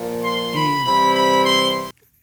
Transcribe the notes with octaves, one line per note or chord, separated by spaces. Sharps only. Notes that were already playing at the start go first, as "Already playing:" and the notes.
Already playing: A#2 F3 A#3
C6
B5
C3 E3 G3 C4 E4 B5
B5
C6